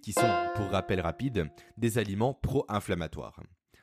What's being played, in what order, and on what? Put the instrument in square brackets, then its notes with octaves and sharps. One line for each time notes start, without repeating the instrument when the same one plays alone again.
[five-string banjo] F4 C5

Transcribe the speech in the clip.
qui sont, pour rappel rapide, des aliments pro-inflammatoires.